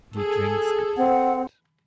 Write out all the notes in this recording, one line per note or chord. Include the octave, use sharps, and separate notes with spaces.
G#4 A4
C4 F#5